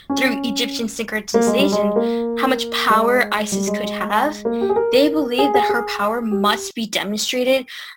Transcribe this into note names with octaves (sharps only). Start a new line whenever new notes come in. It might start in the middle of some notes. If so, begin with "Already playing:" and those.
C#4
A#3
G#3
G3
G#3
A#3
G#3
G3
G#3
G#3
A#3
G4
G#4
A#4
G#4
G#4
G#4
G4